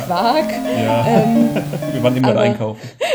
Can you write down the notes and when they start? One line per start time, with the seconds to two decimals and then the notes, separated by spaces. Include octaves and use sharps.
0.09 F3
0.17 D5
0.25 C4
0.41 A3 D#5
0.53 C4 F5
0.65 D#5
0.72 A3 F5
0.88 A3 A5
1.00 D3 A5
1.12 G5
1.19 D3 F5
1.35 D4 D5
1.51 D3
1.67 D3
1.82 D4 D#5
1.98 D4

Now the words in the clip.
Quark. Ja. Ähm, Wir waren immer aber- einkaufen.